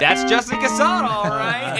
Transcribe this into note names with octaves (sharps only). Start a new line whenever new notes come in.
C4 G4 F5 G5
A3 D#4 D#5 A#5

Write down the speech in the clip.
That's Justin Casada, all right.